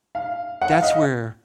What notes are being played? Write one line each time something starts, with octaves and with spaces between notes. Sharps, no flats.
F5
F#5
F5
D#5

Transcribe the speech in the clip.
That's where